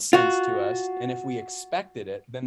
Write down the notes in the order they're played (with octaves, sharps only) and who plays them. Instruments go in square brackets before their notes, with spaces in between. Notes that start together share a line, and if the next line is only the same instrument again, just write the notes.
[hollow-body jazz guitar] F4 F#4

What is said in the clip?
sense to us and if we expected it then